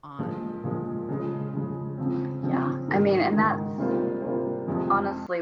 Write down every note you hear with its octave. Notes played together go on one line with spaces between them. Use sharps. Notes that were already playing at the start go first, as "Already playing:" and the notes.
A#2 F3 G#3
A#2 F3 G#3
C#3 F3 G#3
C#3 F3 G#3
C#3 F3 C4
C#3 F3 C4
G#2 D#3 G#3
G#2 D#3 G#3
C3 G3 A#3 F4 C5
C3 G3 A#3 F4 C5
F2 C3 F3 G#3